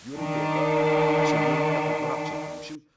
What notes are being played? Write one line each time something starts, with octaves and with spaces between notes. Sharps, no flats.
D#3 D4